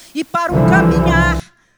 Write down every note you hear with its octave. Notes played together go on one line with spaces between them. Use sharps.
C2 D3 E3 F3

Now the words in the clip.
e para um caminhar